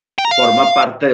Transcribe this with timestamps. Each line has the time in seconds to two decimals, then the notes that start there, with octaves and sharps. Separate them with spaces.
0.18 G5
0.25 A#5
0.31 F5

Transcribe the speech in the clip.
forma parte de